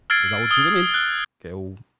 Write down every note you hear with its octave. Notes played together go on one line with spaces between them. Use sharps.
E6 F6 G#6 A6 C7 D7
D#6 G7
F#6